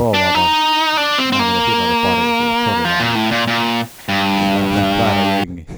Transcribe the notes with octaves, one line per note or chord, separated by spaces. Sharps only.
D4
D#4
D4
C4
C4
A#3
F3
A#2
A2
A#2
A#2
G2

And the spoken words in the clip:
Roomaan, vaan nämä menee Finlandin Pariisiin, että sori vaan, mutta vä, vä, väärä jengi.